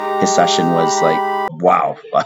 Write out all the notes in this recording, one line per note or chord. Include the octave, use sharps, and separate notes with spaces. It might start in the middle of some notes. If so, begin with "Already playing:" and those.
Already playing: G#3 D#4 G4 A#5
B5
A#5
B5
B5